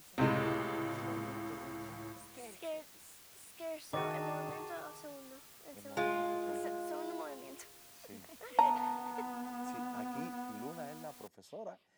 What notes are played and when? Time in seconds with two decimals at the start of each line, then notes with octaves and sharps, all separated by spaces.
0.18 C#2 A2 C3 G#3
3.93 D#3 F#4 G#4 A5 D6 A6 D#7
5.97 G#3 F4
8.59 B3 A5 A#5